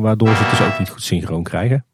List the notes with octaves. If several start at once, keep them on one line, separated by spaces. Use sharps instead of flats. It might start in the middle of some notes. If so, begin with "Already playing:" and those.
B2 G3 A#3 E5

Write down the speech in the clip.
Waardoor ze het dus ook niet goed synchroon krijgen.